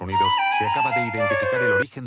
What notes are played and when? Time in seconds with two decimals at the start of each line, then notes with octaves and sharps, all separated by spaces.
0.13 A#5
0.25 B5
0.38 G5
0.52 G#5
0.65 A#5
0.77 A5
0.91 F5
1.17 D5
1.30 C#5
1.43 C5
1.56 B4